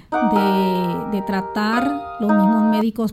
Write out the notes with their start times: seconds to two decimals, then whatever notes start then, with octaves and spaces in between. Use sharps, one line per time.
0.12 D#4 F#5 D6
0.35 G4 A#4 G#5 E6
1.73 F5 D#6
2.29 D#4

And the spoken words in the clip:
de, de, tratar. Los mismos médicos,